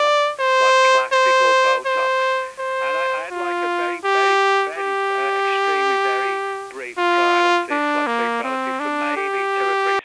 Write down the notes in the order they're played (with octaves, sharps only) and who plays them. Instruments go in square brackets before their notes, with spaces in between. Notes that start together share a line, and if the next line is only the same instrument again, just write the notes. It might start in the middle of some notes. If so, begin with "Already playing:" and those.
Already playing: [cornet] D5
C5
C5
C5
C5
F4
G4
G4
F4
D4
A#3
C4
D4
G4